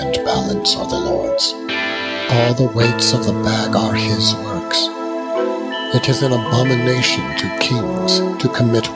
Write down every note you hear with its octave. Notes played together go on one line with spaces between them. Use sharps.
B4
A4
G3
G#4
C4
A5
F4
C#5
C#5
G3 D4
A2 A#4 A5
F#4 B4 C5
A6 F#7 G7
D#3
A6 B6 D7
A#6
F#3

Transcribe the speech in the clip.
and balance are the Lord's. All the weights of the bag are his works. It is an abomination to kings to commit